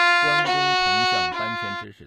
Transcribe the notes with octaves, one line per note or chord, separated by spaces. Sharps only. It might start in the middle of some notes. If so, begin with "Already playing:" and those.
Already playing: F4
F#4
F4